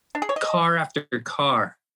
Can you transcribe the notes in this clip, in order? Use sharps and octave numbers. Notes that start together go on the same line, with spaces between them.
D4
G#4
C#5
D#5